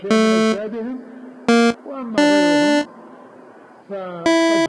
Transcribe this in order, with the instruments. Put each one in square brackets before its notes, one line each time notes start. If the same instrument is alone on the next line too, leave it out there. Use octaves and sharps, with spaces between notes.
[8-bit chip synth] A3
A#3
D4
E4